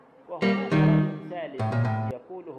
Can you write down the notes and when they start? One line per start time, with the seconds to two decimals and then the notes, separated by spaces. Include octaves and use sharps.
0.42 G3 A#3
0.72 D#3 G3
1.59 A2
1.72 A#2
1.85 A2